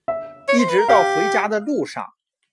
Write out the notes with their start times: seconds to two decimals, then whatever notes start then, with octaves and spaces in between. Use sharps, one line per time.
0.08 E5
0.48 C#5
0.59 C5
0.69 B4
0.78 A#4
0.88 G4 F5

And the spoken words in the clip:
一直到回家的路上，